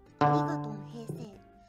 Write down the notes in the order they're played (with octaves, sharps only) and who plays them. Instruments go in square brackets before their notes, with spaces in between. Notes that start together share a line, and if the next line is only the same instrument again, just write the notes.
[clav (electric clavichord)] D3